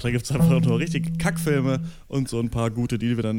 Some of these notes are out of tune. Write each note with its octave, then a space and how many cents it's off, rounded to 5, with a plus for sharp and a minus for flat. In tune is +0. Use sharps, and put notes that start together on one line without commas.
E3 +5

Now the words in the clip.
Da gibt es einfach nur richtige Kackfilme und so ein paar gute, die wir dann